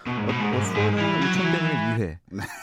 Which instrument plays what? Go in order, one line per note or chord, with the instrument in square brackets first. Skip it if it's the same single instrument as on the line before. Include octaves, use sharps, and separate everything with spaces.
[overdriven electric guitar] B2
G#2
B2
G#2
G#2
F#2
G#2
E3
F#3
F#3
E3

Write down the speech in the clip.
어, 어, 수원은 우천 때문에 2회 네.